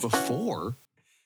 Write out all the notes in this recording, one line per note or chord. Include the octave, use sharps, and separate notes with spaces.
E3 C#4 F#4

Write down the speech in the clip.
Before?